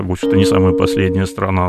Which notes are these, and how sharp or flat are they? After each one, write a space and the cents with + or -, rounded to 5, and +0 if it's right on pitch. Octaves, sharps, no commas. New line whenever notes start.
C#4 +20 A#4 +0